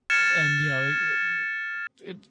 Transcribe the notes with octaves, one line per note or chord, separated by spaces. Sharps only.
F6 G#6 A6 C#7 E7